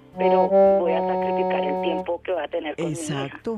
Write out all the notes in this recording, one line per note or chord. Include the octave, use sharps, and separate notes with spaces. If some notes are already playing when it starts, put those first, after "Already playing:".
F#3
G3
F#3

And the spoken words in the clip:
pero voy a sacrificar el tiempo que voy a tener con Exacto.